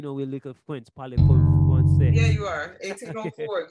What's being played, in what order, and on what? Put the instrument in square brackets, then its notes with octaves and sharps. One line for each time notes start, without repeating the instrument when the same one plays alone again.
[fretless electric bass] F#1 D#2